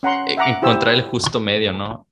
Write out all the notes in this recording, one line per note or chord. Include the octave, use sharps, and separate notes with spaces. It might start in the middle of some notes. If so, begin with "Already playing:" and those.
C#4 F#5 A#5 C6
E5 F#5 A#5 D6
E4 G4 C5 E6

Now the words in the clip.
encontrar el justo medio, ¿no?